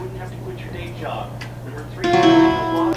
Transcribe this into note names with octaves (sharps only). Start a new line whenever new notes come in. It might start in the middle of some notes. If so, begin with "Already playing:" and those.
F4
F#3
E4